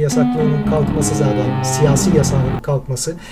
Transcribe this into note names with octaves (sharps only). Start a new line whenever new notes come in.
B3
G#3
C#2
D1
G#2
C3
B1
G3
F1
G#1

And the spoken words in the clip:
yasaklığının kalkması zaten siyasi yasağının kalkması